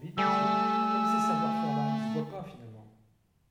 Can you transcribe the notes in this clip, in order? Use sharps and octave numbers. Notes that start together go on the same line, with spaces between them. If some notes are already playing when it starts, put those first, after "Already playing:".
G3 A3 G#5 E6